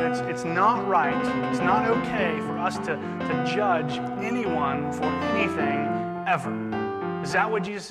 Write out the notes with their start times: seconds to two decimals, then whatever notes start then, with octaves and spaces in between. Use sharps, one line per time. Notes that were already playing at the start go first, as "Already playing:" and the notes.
Already playing: C2 B3
0.18 B2
0.47 C2
0.75 G3
1.04 D2 B3
1.12 C4
1.20 B3
1.27 C4
1.32 C3 B3
1.43 C4
1.51 B3
1.60 D2 C4
1.68 B3
1.76 C4
1.84 B3
1.89 F3 C4
2.00 B3
2.18 G2 A3
2.46 D3
2.75 G2
3.02 F3
3.20 C4
3.32 C2 B3
3.60 B2
3.89 C2
4.16 G3
4.44 F2 B3
4.73 D3
5.02 F2 C4
5.21 D4
5.31 G3
5.39 E4
5.59 A2 F4
5.87 F3
6.15 F3
6.44 A2
6.72 G2 G4
7.01 F3
7.30 F3